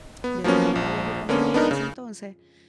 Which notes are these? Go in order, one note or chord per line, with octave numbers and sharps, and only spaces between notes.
B3
F3 F#3 A#3 B3 C#4
A#1 F3
D3 A#3 B3 C#4
B3 D4 D#4 A#4
C#3